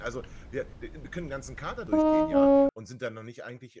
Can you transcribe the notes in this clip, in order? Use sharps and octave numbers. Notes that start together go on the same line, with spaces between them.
D#4
C#4